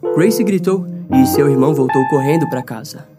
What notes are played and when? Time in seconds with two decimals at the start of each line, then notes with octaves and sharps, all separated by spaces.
0.03 F4 A4 B4
0.60 F3
1.10 F#2 F#3 D#4 G5
1.33 F4 G#4 A#4
1.89 G#5 A5 A6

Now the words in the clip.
Gracie gritou e seu irmão voltou correndo para casa.